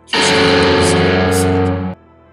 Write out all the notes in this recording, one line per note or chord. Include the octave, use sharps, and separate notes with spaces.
F#2 C#4 A4 A#5